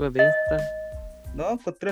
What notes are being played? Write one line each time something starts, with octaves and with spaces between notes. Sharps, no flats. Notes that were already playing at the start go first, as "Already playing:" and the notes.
D#5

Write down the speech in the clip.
o de Insta? No, encontré